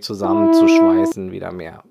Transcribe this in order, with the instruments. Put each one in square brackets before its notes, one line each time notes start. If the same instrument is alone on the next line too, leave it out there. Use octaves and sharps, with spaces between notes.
[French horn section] E4